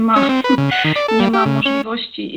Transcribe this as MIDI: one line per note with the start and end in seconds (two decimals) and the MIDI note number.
0.16 0.28 61
0.29 0.40 60
0.44 0.55 71
0.58 0.70 49
0.71 0.83 78
0.84 0.92 51
0.96 1.07 74
1.08 1.20 69
1.20 1.28 55
1.33 1.44 67
1.46 1.60 49
1.65 1.81 61